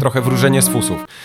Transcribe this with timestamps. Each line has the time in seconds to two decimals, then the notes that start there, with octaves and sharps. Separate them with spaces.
0.16 F#3
0.65 D#4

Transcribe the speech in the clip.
trochę wróżenie z fusów.